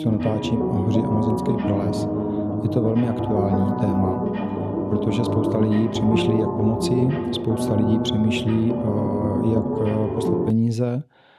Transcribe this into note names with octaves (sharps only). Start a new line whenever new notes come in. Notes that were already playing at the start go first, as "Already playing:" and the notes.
Already playing: D#3
E2
C#3
E2
F#3
E2
C#3
E2
F#3
G#3
G#2
A1
D#3
G#3
G#2
A1
D#3
B3
B2
C2
F#3
B3
B2
C2
F#3
G#3
G2
G#1
E3
G#3
G2
G#1
E3
G#3
C3
C2
F3
G#3
C3
C2
F3
F1
E2
F1
B2
F1
E2
F1
B2
F1
E2
F1
C#3
F1
E2
F1
C#3
A3
C3
D2
F3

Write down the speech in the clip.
to natáčím a hoří amazonský prales, je to velmi aktuální téma, protože spousta lidí přemýšlí, jak pomoci, spousta lidí přemýšlí, eh, jak eh, poslat peníze,